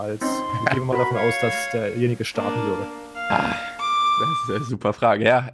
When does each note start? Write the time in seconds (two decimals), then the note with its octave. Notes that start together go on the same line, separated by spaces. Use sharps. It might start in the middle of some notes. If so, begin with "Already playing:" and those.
0.21 C4 C#4 D#4 C6
0.92 F#4 A#4 B5
1.14 C#5 F5
2.34 A#3 D4
3.15 F5
3.79 D6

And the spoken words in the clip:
als, wir gehen mal davon aus, dass derjenige starten würde? Ah, das ist eine super Frage, ja.